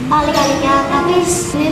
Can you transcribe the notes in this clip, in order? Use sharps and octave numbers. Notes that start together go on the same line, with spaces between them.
E4
D#4
E4
F4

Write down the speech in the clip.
kali-kalian, tapi ini